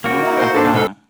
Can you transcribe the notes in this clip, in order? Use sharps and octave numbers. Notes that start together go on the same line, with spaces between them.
A#2 C#3 A#3 F#4 G5
D#4 E4
A#4 C5
G#2 C4 D4 A4 B4 C5
B2 A4 B4 F5